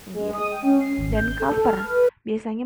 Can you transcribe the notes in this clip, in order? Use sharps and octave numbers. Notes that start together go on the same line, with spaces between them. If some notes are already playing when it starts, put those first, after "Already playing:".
G#3
D#6
G5
C#4
C7
G#1
G6
A4
F6
B4